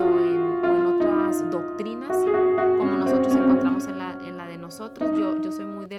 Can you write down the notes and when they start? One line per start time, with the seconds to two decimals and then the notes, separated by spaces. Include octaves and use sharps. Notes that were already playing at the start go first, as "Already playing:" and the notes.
Already playing: F4 F#4 G#4
0.63 F4
1.00 D#4
2.10 F#4
2.27 G#4
2.34 F#4
2.58 F#4
2.82 C#4
3.06 C4
3.31 C#4
3.40 C4
3.49 C#4
5.01 D#4